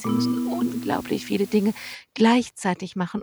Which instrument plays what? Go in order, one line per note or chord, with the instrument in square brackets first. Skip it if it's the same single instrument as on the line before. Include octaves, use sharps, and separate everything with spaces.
[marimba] A#2 B3 E4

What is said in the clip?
Sie müssen unglaublich viele Dinge gleichzeitig machen.